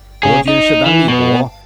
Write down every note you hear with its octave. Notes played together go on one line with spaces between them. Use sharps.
C#4 G#4
D#4
E3
B2 B3